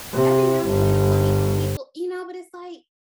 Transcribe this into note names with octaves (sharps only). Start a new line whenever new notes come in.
C3
G1